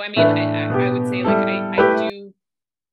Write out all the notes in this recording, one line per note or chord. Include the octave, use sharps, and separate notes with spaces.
A2 E3 A3 D4 B4
B2 B3 G4
G3 E4 A4
A3 E4 G4 B4